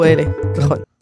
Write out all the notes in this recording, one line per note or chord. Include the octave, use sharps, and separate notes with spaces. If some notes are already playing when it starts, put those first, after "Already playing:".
Already playing: A4 B4
A#2
A4 B4
F#2
A4 B4
G2